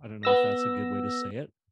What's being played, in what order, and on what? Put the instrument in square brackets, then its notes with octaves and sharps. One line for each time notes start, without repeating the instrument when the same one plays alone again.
[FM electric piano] B3 E6 A#6